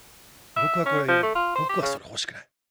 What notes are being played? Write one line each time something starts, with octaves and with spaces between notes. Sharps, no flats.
E5
C#4
F3
A3
F4
C5
G4
C#3